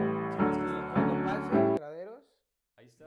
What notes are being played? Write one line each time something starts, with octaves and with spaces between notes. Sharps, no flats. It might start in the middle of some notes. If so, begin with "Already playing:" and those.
Already playing: A1 A2 E3 G3
D2 D3 F#3
D2 D3 F#3 C#4
A2 G3 C#4 E4 G4